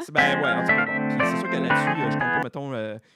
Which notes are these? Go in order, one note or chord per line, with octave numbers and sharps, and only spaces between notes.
F3 G#3 C4 E5
F5
D3 A3 C4 E5
F5
E5
F3 A3 C4 D5
C5
D3 A3 C4 B4
G#4
A4
E3 B3 G#4